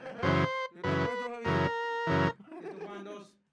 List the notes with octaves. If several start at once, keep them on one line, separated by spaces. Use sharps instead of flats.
F#2 C#3 E3 C5
F#2 C#3 E3 B4
F#2 C#3 E3 A#4
F#2 C#3 E3